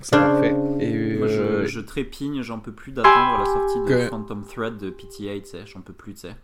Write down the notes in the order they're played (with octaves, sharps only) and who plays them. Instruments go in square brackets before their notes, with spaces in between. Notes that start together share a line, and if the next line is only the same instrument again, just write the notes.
[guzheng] C#3 D4 C5
[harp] G4 G#5 B5 C6 E6